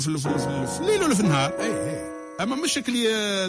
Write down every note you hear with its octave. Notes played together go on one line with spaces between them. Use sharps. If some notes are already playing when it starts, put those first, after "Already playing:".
F#1 E2 F#3 B3 F4 A#4
E4 F#4 C#5
D#4 B4 C#5 E5 C#6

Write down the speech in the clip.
في ال- في ال- في ال- في الليل ولا في النهار. اي اي أما مش اللي